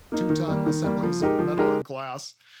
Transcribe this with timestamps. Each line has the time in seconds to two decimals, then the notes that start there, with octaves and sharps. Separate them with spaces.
0.12 A#3 D#4
0.30 D#3
0.48 G3 A#3
0.66 D#3
0.84 G3 A#3
1.03 F3
1.20 G#3 D#4 G4 A#4
1.39 F3
1.57 G#3 D#4 G4 A#4